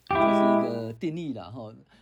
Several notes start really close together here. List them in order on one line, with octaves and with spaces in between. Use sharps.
G4 E4 G#3